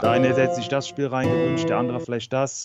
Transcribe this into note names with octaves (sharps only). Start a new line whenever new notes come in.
F3
E3